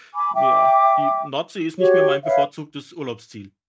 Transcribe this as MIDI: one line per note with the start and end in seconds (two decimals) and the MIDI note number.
0.14 0.31 80
0.14 0.31 83
0.14 0.31 86
0.35 1.23 76
0.35 1.23 79
0.35 1.23 86
1.79 2.13 66
1.79 2.13 67
1.79 2.13 73
2.24 2.41 71
2.24 2.41 73
2.24 2.41 76
2.24 2.41 77